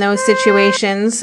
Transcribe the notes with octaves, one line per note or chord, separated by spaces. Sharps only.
C5